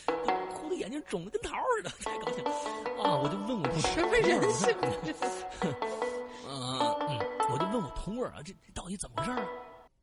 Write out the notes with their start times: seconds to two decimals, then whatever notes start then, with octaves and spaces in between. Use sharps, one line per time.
0.08 E3
0.28 F#3
2.06 A3
2.27 B3
2.46 D4
2.66 A3
2.86 B3
3.05 D4
3.25 E4
3.64 E3
3.84 F#3
4.03 A3
4.24 B3
4.43 A3
4.64 F#3
4.83 E3
5.22 F#3
5.62 B3
5.82 A3
6.02 B3
6.80 D4
7.01 D4
7.20 B3
7.40 A4
7.60 E4
9.18 E4
9.37 B3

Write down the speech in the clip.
这哭的眼睛肿的跟桃儿似的， 太高兴了啊！我就问我同什么人性？这都嗯 嗯，我就问我同位儿啊，这这到底怎么回事啊？